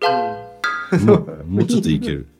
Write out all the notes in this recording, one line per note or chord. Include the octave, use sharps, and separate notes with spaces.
G#4 B4 F5 A5 C6 G6
D#6 F6 G6 G#6 B6